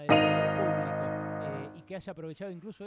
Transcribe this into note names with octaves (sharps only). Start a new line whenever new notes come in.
G#1 D#4 D#5 F5 D#7 F7